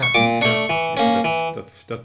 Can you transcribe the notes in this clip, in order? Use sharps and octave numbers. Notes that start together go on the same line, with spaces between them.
C#6
A#2 D6
A3 D4 C#6
E3
A#3 C#4
E3